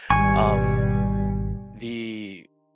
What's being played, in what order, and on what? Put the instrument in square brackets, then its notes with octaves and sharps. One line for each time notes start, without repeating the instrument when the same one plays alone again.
[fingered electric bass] G#1 [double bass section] B2 G3 [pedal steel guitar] G#5 C#6